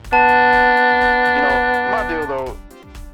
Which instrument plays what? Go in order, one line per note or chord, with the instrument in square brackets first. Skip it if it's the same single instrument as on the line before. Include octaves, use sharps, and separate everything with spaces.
[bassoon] B3 [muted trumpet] D4 [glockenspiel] A5